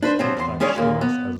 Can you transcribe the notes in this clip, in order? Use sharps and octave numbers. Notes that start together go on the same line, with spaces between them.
D4 B4 C5
C3 F3 F#3 C4
E2 C6
G#3 C#4 G#4 C#5 D5 G#5
D#2 A#2 A#3
B3